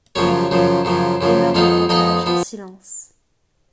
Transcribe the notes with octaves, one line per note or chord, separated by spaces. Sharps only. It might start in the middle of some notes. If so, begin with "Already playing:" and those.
F#2 C#3 F3 C#5
F#2 C#3 F3
F#2 C#3 F3
F#2 C#3 F3
F2 F3 B3 D#4 F5
F2 F3 B3 D#4 D#5
F3 B3